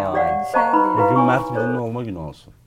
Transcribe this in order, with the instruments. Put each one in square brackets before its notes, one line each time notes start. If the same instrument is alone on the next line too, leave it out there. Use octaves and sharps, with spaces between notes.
[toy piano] G4 C#5 D5 F5 F#5
C5 D#5 F5 A5 A#5 C#6
D#4 B4 B5 C6
E4 G4 B4 F5 A#5
C#5 G#5 C#6
A4 A#4 C5 C#5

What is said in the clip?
ya. Yani şey değil. Bugün Mert Vidin'le olma günü olsun.